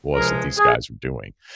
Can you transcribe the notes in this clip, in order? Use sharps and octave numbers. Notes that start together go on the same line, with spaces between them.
C#2 C3 F3 G#3 A#4
G#4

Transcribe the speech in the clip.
was that these guys were doing,